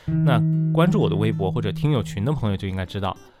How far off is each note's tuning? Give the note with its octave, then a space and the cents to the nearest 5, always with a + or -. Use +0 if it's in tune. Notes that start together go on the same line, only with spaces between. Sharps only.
D#3 +40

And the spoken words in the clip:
那关注我的微博或者听友群的朋友就应该知道，